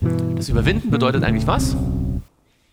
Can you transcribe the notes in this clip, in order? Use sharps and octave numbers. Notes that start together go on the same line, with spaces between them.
G2 B2 D#3 E3
G1 C#2
A#2 A#3
G#2 C3 D#3 F3
D1 A2 C#3 A3
D1 B1 C#3 C4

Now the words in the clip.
das Überwinden bedeutet eigentlich was?